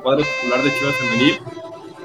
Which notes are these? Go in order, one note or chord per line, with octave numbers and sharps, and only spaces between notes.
C5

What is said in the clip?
cuadro titular de Chivas Femenil